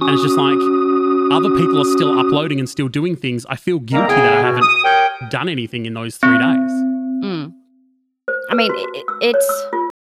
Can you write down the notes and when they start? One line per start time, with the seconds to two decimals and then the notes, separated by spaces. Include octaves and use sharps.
0.01 C#4 F#4 D#6
3.92 D#3 G3 A#3 C4 A#4 A#5
4.08 A2 C#3 B3 G#4 G5 G#5
4.43 B2
4.61 D#6
4.84 G4 A#4 C#5 G5
6.23 C4
8.28 C5
8.52 B4
8.69 F#4
8.84 F#4
9.08 E6
9.34 C#5
9.49 E6
9.73 F4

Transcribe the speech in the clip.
And it's just like other people are still uploading and still doing things. I feel guilty that I haven't done anything in those three days. Mm. I mean, it- it's.